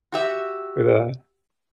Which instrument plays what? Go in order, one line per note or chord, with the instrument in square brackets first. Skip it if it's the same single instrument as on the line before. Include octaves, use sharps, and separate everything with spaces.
[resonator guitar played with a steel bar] F#4 G4 E5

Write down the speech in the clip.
with a,